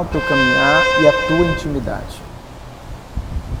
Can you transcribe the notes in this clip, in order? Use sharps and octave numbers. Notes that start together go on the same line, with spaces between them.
C5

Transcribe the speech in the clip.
o teu caminhar e a tua intimidade.